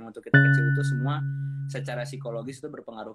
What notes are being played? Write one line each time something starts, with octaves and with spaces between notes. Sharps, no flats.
C#3 F#6 A6